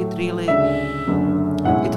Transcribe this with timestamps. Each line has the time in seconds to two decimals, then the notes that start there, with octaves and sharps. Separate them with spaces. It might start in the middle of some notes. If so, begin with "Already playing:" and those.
Already playing: A2 F#3 A3
0.48 D2 C#3 G#3 D4 E5
1.07 F#1 F#2 D3 A3
1.65 B1 A2 G#3 C#4 E4 F#5